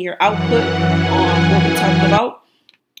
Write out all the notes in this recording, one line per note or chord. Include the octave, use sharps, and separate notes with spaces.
F#2 E3 F#5
G#5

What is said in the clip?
your output on what we talked about.